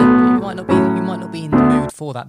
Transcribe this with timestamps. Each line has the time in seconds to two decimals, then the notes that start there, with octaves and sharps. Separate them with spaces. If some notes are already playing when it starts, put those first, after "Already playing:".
Already playing: B1 A2 F#3 A3 B3
0.69 A2 F#3 C#4
1.52 D2 D3 A3 B3 D4